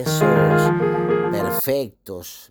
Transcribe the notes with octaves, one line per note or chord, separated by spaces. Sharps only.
D#3
G#3 F4 G#4
D#3
G#3 F4 G#4
F3
A#3 G#4
F3
A#3 G#4
F3
A#3 F4